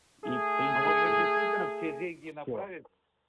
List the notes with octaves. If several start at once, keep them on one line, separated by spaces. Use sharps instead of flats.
A3 G#4